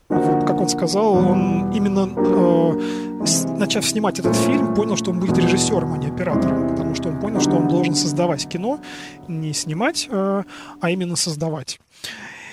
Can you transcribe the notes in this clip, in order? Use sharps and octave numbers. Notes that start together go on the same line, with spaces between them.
D3 F3 A#3 D#4 F#4
E2 B2 G3 B3
F#3 A#3 D4 G4 A#4
C3 E3 G#3
A#2 F3 A3 C#4 F4
E2 B2 G#3 B3
E2 C3 E3 G#3
D3 F#3 B3 D#4 G4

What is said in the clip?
Вот, как он сказал, он именно э, начав снимать этот фильм, понял, что он будет режиссером, а не оператором, потому что он понял, что он должен создавать кино, не снимать, а именно создавать.